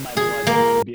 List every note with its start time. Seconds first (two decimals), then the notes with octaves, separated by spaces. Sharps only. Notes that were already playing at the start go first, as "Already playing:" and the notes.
0.17 G#4
0.47 A#3